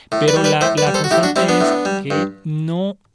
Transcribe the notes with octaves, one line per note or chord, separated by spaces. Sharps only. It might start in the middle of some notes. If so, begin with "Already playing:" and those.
A2
B4 D5
G3
B4 D5
A2 C5 E5
B4 D5
G3
A4 C5
F#4
A2 E4 G4
D4 F#4
G3 C4 E4
B3 D4
A2
G3
G2